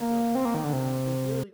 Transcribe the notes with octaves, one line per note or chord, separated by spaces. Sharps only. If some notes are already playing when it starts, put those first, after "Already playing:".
Already playing: A#3
C4
A#3
D#3
D3
C3